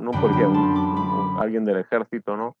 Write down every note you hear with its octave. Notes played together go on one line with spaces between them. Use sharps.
F#2 D3 F#3 B3 D4 G5 B5
G5 B5
A5 C6
B5 D6
B5 D6